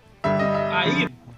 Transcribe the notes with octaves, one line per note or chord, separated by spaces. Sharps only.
G2 D3 G3 E5
D#5
E5
D3 F3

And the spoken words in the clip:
Aí,